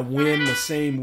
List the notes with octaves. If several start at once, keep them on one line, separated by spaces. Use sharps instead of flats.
C#4
D4
G4
B4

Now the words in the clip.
win the same